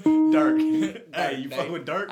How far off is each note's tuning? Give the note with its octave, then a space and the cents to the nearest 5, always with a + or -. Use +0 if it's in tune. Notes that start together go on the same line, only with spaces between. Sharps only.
D#4 +10